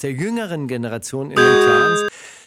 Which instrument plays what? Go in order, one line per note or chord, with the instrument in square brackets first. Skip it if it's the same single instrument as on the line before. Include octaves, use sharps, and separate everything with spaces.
[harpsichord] G#3 [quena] F#4 [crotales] D#6 G6 G#6